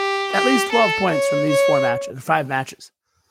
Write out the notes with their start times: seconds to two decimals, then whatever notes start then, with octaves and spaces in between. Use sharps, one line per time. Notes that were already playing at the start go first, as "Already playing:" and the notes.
Already playing: G4
0.32 G4
0.72 A4
1.10 C#5
1.50 C#5